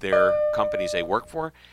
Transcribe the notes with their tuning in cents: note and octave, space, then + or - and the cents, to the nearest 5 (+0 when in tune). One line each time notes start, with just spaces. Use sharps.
D5 +40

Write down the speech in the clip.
their companies they work for.